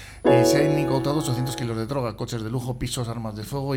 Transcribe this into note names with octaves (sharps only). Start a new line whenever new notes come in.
B3 E4 F#4 A4 C#5 G#5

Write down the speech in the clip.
y se han incautado 800 kilos de droga, coches de lujo, pisos, armas de fuego